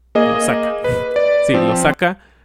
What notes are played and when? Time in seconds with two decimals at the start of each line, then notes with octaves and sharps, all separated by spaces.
0.15 A#3 G#4 D#5
0.84 B4
1.16 D5
1.54 F3 C4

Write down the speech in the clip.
lo saca. sí, lo saca